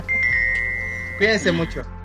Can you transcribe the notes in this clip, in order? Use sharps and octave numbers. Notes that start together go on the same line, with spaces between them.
C7
B6
A#6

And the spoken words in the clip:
Cuídense mucho.